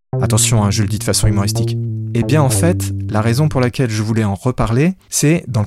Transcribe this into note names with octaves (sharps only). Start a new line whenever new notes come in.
C3
A#2
G2
A2
A#2
A2
A2
A2
G2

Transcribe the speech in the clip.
Attention, hein, je le dis de façon humoristique. Eh bien en fait, la raison pour laquelle je voulais en reparler, c'est dans le